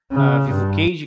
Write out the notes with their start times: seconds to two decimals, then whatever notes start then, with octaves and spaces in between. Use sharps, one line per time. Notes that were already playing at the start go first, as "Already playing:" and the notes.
0.12 C#3
0.49 G2